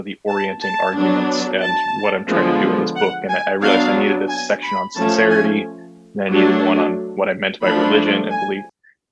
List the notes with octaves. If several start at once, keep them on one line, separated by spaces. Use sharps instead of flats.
A5
A5
F#3 B3 D4
A5
D3 F3 G#3 B3
F#5
G#5
F#3 B3 D4 F5
G#5
B5
F3 A3 C#4 A5
G#5
F#3 A3 D4
F3 A3 D4 B5
G#5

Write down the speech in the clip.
of the orienting arguments and what I'm trying to do in this book and I realized I needed a section on sincerity and I needed one on what I meant by religion and belief.